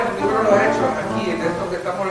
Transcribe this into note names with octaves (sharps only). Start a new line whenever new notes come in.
A2 D4
C4
A2 A#3
A#2 C4
A#2 D4
A2 C4
A3
A2
G3
A#2 A3
A#2
A#2 F3
A#2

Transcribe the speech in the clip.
en el libro de los Hechos, aquí, en esto que estamos